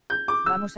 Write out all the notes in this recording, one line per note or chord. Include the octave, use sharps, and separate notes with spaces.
G6
D6
E6